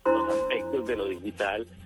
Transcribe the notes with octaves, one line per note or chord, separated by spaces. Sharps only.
D4 E4 C5 A#5 C6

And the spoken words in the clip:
los aspectos de lo digital,